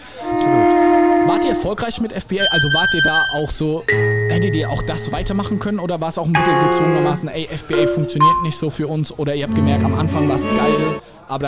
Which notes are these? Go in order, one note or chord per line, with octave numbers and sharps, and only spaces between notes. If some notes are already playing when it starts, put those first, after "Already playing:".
D#4 F4
G6
A2 G#4 A#6 B6
F3 F#4 G#4 G#5
F4 D5
C6
F#2 A2 C3 A3
C#4 D4 F#4
D2 G#3 A3 D#4 A4 C#5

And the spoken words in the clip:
absolut. Wart ihr erfolgreich mit FBA? Also wart ihr da auch so, hättet ihr auch das weitermachen können oder war es auch ein bisschen gezwungenermaßen, ey, FBA funktioniert nicht so für uns oder ihr habt gemerkt, am Anfang war es geil, aber